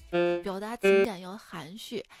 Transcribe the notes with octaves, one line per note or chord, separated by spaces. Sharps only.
F3
G3